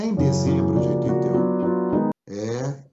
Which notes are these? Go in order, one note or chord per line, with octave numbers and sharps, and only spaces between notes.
F#2 C#3 E3
F#2 C#3 E3
C#3 F3 A#3 D4 F#4
C#3 F3 A#3 D4 F#4
F#3 B3 D4 F4
F#3 B3 D4 F4
D#3 G#3 B3 D#4